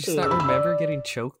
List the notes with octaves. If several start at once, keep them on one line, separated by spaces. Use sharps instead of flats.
E6
B5
E6
D5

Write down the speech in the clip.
just not Uh, remember getting choked